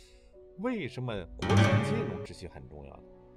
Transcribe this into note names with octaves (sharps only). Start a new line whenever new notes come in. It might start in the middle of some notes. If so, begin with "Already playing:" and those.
F2
G2
A2
C#3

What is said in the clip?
为什么国际金融秩序很重要呢？